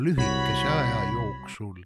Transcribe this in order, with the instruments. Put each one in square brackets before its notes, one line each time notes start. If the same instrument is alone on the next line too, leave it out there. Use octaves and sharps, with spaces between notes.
[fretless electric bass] C2 [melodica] F#4 C#5 [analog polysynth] B5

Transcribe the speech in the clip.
lühikese aja jooksul